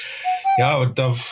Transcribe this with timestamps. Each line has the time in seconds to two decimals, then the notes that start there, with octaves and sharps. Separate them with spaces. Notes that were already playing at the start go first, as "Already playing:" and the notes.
0.25 F#5
0.45 G5
0.56 F#5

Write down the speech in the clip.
ja, und da